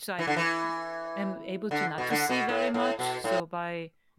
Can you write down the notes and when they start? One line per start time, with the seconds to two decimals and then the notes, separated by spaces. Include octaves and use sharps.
0.19 E3
0.27 D3
0.37 E3
1.71 D3
1.98 B2
2.10 D3
2.29 B2
2.49 A2
2.74 A2
2.99 B2
3.24 A2